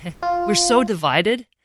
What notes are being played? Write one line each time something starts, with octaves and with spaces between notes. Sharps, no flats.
F4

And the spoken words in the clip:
we're so divided